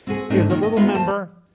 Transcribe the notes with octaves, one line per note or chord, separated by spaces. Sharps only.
C4 F#4 G#4
G#2 A3 C4 D4 D#4
F2 D#3 A#3
D#5
G#3 A3 B3 D#4 F4 F5
D#2 C5 A5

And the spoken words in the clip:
is a little member